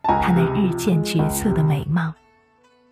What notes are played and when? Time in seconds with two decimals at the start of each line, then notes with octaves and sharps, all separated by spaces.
0.04 A5
0.09 C#2 G#5 A#5
0.36 C3
0.64 F3
0.91 G#3
1.19 C#2
1.47 C3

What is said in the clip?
她那日渐绝色的美貌。